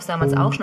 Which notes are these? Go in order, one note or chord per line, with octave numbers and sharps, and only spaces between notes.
C#3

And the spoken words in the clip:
es damals auch schon,